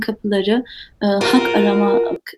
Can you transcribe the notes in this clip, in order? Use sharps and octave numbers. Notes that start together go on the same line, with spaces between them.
F4 F#4 A#4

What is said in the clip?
kapıları, ııı, hak aramak